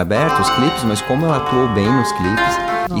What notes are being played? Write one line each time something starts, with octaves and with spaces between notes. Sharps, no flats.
D3
C4
F#5
A#5
G#4
D3
F#4
G#3
D#4
F4
A3